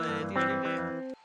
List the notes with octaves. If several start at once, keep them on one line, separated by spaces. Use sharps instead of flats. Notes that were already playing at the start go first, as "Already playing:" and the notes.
Already playing: E3 A#3
G2
G2
E3 C4
E3
E3
F2